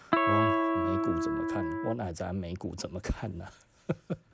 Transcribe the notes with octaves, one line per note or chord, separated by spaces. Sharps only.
E4 C#5